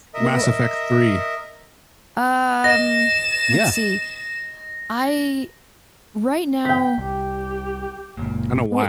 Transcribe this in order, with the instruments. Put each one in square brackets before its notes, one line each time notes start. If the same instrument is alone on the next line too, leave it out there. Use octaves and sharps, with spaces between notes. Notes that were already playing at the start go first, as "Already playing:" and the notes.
[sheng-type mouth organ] A#4 D#5 E5
[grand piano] D#5 [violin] A6 E7 [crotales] A#6
[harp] G5 B6
[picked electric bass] C2 [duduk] G4
[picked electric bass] F#1 C#2 [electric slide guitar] A#2